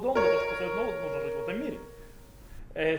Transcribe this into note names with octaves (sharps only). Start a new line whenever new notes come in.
A#4 C#5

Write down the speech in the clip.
дом? Для того, чтобы построить новый дом, нужно жить в этом мире. Э,